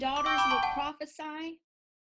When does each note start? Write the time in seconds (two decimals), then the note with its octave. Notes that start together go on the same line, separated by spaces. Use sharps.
0.16 D6
0.26 G5 C#6 E6
0.38 B5 D6
0.51 A5 C#6
0.63 F#5 A5